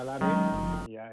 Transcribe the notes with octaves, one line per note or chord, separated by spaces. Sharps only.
D#3 F#3 G#3 C#4
F#1 F3